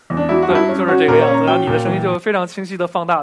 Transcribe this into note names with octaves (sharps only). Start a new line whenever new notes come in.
E2
D4
F#3 E4
F#4
G2
E4
C#4
C#4 F#4
A#2 A#4
C#5
C#4
A#5
F#3 G5
A#2
E3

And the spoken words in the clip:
对，就是这个样子。然后你的声音就非常清晰的放大。